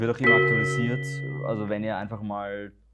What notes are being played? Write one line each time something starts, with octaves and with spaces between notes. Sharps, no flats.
C#3 F#4 A#4 B6 G7